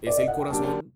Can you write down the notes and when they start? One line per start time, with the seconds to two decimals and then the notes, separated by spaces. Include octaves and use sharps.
0.07 D5
0.17 D#5
0.28 F#5
0.39 G5
0.50 F#3 A#3 D4 G4 A5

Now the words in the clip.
es el corazón